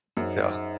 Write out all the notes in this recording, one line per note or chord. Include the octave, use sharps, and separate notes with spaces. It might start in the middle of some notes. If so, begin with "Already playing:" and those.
F#2 D#4 G#4 C5 D#5 F#5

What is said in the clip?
ja.